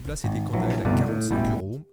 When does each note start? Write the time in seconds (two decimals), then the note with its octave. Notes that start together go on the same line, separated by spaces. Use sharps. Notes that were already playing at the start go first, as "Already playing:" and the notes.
0.24 G#1
0.53 A#1 E3 F#3
0.85 G1 C2 B2 A3 D5
1.08 A2
1.31 A1 B2 G3 E4 G5